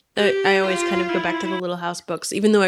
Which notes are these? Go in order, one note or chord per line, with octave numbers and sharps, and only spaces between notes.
G4
F4
E4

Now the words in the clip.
I, I always kind of go back to the Little House books, even though I